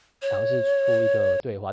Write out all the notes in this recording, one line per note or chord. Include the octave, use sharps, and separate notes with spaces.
C#5